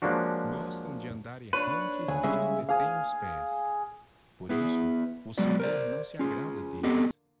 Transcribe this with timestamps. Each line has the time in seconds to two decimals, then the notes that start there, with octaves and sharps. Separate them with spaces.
0.02 F3 G#3 A#3 C#4 D4 F#4
1.53 D4 B4 C#5
2.08 D2 G#5
2.23 C#3 G3 G#3 E5
2.69 G#4 F5
4.49 B3 E4 G#4
5.38 F#3 G#3 B3 F#4 D5
5.60 A#4 C5 D5
6.19 C#4 F4 G#4
6.83 B3 C4 G4 A4 D#5